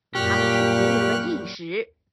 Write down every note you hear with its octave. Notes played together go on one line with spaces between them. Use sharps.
F#2 A#2 G3 G4 C#6 F6 F#6